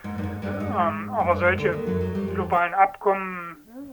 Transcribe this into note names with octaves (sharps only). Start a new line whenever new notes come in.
G#2
G2
G#2
G2
G#2
F#2
G2
G#2
D2 D3
D#2 D#3
F#2 F#3
F#2 F#3
G2 G3
F2 F3